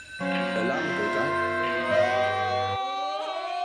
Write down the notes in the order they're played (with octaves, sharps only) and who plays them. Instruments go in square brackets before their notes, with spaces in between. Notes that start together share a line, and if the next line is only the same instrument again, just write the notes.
[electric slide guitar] F#3 [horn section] C#4 C#5 F5 [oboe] C5
[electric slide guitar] B3 D5 [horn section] F4 E5
[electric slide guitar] G2 B4 [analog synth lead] D#5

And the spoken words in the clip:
Alarmen er gået i gang.